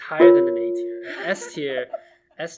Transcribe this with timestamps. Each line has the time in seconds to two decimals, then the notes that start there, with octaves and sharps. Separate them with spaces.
0.20 F4 A#4 C#5